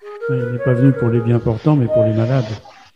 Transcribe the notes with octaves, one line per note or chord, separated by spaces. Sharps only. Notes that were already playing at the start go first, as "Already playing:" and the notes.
G#4
A#4
B4
C#5
B4
A#4
G#4
D#5